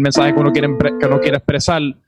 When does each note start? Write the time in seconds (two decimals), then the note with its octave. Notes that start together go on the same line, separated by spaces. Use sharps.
0.15 B3 E4 E5
0.38 B3
0.61 A4
0.83 B3
1.06 A4 C5